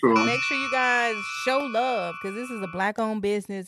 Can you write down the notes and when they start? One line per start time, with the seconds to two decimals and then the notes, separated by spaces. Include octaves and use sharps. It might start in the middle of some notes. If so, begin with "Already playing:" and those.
0.16 C#6 D6 E6 F#6 D7 E7